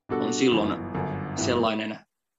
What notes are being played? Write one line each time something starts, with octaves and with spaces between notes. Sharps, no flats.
B2 G3 D4 F#4 A4
G1 F#2 E3
G1 F#2 D3
A1 G2 E3 B3 E4